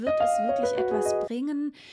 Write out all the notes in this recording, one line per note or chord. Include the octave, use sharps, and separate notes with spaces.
D#5
F5
C#5
B4
F#4
G#4
D#5